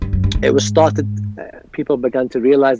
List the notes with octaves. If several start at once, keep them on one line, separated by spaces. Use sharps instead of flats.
G2
F#2
G2
G#2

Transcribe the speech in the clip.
it was started uh, people began to realize